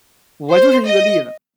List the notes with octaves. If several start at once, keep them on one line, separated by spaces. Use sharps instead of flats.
C5
D#5